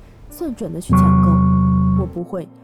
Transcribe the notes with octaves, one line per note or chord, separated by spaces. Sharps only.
E2 C3 F#3 C#6